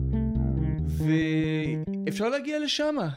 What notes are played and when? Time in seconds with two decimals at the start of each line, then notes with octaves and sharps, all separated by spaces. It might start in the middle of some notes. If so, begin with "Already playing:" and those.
Already playing: C2
0.13 A3
0.35 C2
0.57 D#3
0.78 D#2
1.00 D#3
1.21 D#3
1.44 D#3
1.65 D#3
1.87 G3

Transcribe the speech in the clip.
ואפשר להגיע לשם,